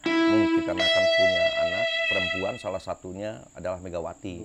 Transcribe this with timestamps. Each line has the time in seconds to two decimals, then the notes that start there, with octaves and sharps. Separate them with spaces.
0.06 E4
0.80 E5